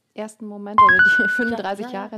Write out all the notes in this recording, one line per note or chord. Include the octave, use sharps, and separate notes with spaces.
C6
G#6
F#6